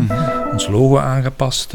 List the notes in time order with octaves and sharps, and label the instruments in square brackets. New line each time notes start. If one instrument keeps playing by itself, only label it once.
[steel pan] B3 E5
B3 E5
D4